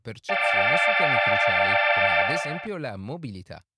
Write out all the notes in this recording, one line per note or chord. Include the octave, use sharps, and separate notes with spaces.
D5 F5 G5 A5